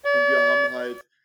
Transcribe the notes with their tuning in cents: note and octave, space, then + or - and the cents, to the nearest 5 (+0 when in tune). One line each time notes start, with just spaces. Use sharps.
D5 -45